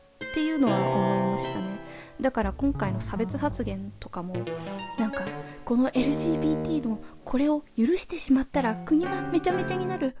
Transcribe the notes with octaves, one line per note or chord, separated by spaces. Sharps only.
C5 C6
C3 E3 A#3
E5 G5 B5
B1
G#1
C#3
A2
G1
F#3
G#2
F#1
G#1
A#2
E3
G3
A#5
C#4
C#5
D3
D#2
F3 F#5
D3 C4 C#4 F#4 G4
C#3 F3 A3 C4 E4 G4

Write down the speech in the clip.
っていうのは思いましたね。だから今回の差別発言とかも、なんか、この LGBT のこれを許してしまったら国がめちゃめちゃになる。